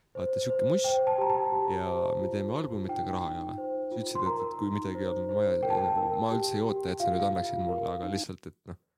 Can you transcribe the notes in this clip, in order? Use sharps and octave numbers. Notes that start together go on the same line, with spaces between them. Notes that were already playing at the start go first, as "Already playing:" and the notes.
C5
C5
C5 G5
A5
G4 A#5
A5
G4
C5
F4
F4
D#4 G5
D#4
C5
F4
C6
A#4 A#5
D#4
C5
C5
A#4 G5
A5
G5
A#4
G4
G4
F4 F5
F5
F4
A#4
D#4